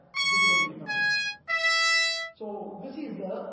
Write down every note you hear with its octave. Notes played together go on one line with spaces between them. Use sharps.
C#6
G#5
E5